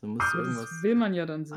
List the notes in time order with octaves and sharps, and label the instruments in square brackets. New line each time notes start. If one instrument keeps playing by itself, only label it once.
[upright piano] D6 D#6 F6 G6 C7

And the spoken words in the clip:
Du musst Aber irgendwas das will man ja dann sehen.